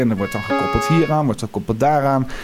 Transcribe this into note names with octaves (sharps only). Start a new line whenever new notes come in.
C#5
C#4 G#4